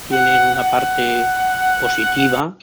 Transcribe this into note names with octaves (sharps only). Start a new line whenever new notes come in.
F#5
F#5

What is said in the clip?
tienen una parte positiva